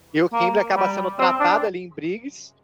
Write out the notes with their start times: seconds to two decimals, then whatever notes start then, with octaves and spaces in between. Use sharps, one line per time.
0.33 A#3
0.76 G3
1.19 C4
1.40 D4